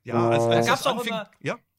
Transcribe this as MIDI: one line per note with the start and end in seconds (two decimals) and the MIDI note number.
0.11 0.64 46